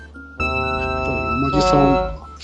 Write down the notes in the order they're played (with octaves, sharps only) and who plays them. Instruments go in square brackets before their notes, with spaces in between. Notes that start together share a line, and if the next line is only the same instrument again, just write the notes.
[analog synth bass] D#2 [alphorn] C3 [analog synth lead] E6
[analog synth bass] G#1 [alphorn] F#3